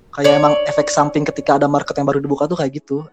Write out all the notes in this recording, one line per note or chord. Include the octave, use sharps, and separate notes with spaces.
C#5 D5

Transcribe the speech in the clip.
Kayak emang efek samping ketika ada market yang baru dibuka tuh kayak gitu.